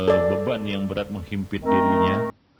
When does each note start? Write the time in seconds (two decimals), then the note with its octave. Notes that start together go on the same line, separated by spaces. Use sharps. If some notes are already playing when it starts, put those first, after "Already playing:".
0.08 A4 D5
1.63 D#3 A3 C4 A#4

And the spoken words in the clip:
beban yang berat menghimpit dirinya